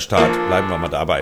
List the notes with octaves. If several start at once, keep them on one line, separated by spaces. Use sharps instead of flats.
F3 G#3 A#3 D4 F4 A4 A#4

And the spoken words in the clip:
Start. Bleiben wir mal dabei.